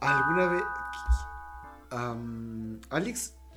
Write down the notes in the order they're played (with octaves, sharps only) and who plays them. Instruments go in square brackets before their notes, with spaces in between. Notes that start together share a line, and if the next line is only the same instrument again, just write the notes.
[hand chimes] G#5 B5 C#6 D#6 F#6 G6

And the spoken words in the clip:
Ah, ¿alguna vez... Am, Alex,